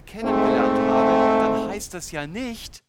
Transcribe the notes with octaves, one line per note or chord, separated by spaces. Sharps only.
G#2 A3 C4